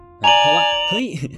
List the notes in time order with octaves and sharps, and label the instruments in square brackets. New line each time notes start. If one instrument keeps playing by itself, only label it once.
[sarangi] D5 [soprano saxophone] G#5 [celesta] A#5 D#7 [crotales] F7 F#7